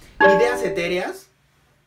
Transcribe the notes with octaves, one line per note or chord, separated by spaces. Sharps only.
D#4 G4 D5